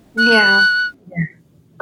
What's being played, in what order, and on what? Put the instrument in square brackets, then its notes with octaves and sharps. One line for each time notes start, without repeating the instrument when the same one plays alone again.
[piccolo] F#6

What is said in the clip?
Yeah.